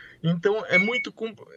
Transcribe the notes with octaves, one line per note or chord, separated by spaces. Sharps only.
C#7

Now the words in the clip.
Então, é muito.